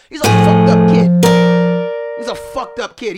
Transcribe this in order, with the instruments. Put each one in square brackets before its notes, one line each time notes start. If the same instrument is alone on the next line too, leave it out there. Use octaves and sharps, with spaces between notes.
[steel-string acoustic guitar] A2 A3 G#4 [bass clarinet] F3
[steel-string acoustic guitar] A#4 D5